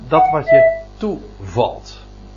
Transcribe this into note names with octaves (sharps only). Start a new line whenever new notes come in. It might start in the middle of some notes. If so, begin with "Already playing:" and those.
F#5
E5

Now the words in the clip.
Dat wat je toevalt.